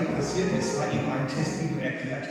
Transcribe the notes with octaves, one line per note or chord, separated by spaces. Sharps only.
C2 C3 F3 F#4
G#4
A#4
G#4
F2 C3 F3 C5
A#4
G#4
F#4
F2 C3 F3
C#2 C#3 F#3